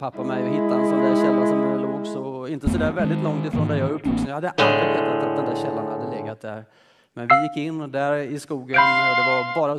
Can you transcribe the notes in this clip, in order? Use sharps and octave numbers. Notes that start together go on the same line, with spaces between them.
G#3 E4
G1 F2 A3 B3
D#3 G#3
G#2 D#3 E3 A#3
A1 A#3 C4 D4
A2 D3 G#3
F5 E6 C7
F5 B5 C6 G6 D7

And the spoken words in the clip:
pappa mig att hitta en sån där källa som låg så inte så där väldigt långt ifrån där jag är uppvuxen. Jag hade aldrig vetat att den där källan hade legat där. Men vi gick in där i skogen och det var bara